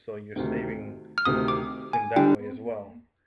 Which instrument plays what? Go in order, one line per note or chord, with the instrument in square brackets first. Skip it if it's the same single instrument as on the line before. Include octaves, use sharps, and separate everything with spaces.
[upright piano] D2 C3 D#3
[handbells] F6
[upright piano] D2 C3 D#3 [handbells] D#6
[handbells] D6
G#5
[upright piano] D3 G3 D4 [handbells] G5